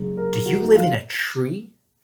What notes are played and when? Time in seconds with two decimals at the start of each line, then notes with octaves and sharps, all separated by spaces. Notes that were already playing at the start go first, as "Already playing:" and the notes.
Already playing: F#1 F#2 C#3 G#3
0.17 A#4
0.46 F#4
0.64 D#4
0.75 F4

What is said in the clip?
Do you live in a tree?